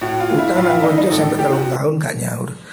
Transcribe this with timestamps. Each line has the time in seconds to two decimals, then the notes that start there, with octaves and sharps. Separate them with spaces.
0.01 A2 F#4
0.20 F4
0.30 E3
0.38 E4
0.56 A2 F4
0.70 E4
0.83 E3 D#4
0.98 D#4
1.11 A2 A4
1.39 E3 G4
1.52 F#4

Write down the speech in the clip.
Utang nang konco sampai telung tahun gak nyaur.